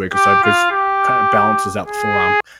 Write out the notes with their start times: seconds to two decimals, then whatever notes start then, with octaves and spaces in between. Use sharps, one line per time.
0.13 G4
0.43 F4
0.71 G4
1.87 G#4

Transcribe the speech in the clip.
week or so because it kind of balances out the forearm.